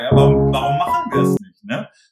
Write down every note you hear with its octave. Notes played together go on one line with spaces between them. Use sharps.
C#2 C#3 G#3 D#5
F5
B5
C#3 F#3 C#6